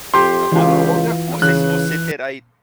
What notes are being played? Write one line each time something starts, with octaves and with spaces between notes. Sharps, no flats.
F2 G4 C6
C#2 E3 F4
C#3 E3 F#6